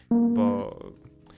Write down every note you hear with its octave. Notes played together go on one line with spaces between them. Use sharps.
A#3